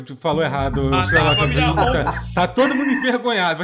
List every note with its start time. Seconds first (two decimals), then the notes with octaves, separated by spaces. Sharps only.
0.33 F#3
0.58 F#1
0.74 D2
0.97 G2
1.10 B1
1.40 D2
1.86 A#1